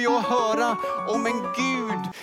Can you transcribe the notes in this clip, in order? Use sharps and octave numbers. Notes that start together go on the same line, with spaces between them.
C#4 A5
C#5 C#6
G#4 C#6
D4
F#4 C#6
C#5 C#6
D6
F#3 C#6
C#4 C#6
B3 B5
C#5 D6
F3 C#6
A4
F#3 A5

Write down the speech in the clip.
jag höra om en Gud